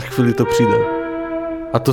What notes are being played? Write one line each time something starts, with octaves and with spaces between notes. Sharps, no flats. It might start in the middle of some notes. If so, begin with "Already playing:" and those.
G4
A#4
E4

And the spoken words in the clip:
chvíli to přijde. A to